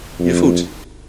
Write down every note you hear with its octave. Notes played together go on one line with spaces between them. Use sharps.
F2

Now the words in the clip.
Je voedt.